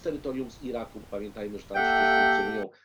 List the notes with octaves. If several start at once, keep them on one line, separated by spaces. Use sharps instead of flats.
A#3 G4 A4 E5 F#5 G5